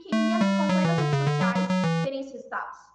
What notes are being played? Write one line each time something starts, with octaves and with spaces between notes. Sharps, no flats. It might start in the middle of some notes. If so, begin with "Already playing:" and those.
A3
G3
F#3
E3
D3
C#3
D3
F#3
F#3
F#3
E3